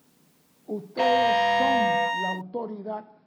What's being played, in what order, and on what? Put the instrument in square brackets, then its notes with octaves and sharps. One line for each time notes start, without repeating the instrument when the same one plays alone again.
[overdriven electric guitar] B4 F5 [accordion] A#5